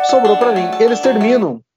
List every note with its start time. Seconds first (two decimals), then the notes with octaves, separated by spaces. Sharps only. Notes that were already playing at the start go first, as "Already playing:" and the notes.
Already playing: D5 F#5
0.09 A4
0.25 D4
0.41 F#3
0.56 A3
0.73 A4
0.88 D4
1.04 F#3
1.21 A3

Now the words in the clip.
sobrou para mim. Eles terminam